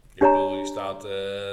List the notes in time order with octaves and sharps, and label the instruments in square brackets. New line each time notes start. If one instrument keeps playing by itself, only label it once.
[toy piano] D4 G4 C#5 D#5 A#5